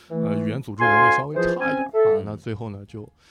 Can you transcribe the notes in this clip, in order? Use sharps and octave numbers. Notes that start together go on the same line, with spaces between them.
E3 A3
D2 F5 G#5 C6
E3 F3 F4 G#4 C5
C4 C#4 G#5
A4 E5